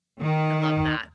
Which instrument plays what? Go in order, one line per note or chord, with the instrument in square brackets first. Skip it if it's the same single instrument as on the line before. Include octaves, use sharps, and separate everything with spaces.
[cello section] D#3